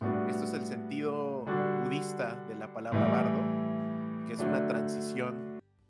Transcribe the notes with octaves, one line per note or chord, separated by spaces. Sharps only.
A2 G3 B3 D4 F#4
D3 G3 D4 F#4
A2 E3 G3
D3 F#3 A3 D4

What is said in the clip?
esto es el sentido budista de la palabra bardo, que es una transición